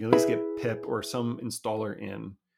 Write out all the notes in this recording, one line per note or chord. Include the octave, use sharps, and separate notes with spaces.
E4 G#4 B4 E5 A#5 B5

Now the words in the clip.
can at least get pip or some installer in,